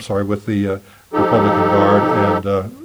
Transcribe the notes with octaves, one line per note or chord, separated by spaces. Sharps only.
F3 D#4 G4 A4